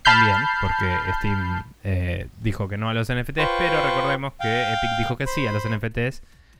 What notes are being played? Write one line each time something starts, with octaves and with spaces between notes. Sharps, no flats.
A5 B5 F6 G6 C7
F4 B4 C5 G5 C#6
F5 G5
C5 B5